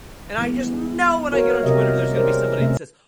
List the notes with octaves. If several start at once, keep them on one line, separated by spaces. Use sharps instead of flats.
E3 G3 G#3 B3
F#4 A#4 C#5 F5
C3 G3 G4 A#4 D#5 E5
G#3 C#4 G4 A#4 C5 D5
C3 A3 C#4 E5